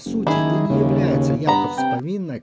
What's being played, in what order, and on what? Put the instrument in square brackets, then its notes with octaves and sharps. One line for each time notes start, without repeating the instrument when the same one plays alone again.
[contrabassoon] F#1
[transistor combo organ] D#3 [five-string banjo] E4 G#4
[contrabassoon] D#2 [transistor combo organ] C#3
[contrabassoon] G2 [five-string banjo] B3 A#5
[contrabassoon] C3 [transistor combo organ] G5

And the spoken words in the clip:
сути и не является явкой с повинной